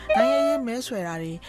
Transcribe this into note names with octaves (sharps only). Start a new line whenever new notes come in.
D#5
G5
E5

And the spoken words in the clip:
နိုင်ငံရေးမဲဆွယ်တာတွေ